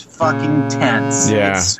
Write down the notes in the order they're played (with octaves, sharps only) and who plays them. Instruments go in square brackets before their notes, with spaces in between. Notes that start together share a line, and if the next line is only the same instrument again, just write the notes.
[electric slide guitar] A#2 [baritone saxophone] C#3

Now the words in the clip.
fucking tense. Yeah. it's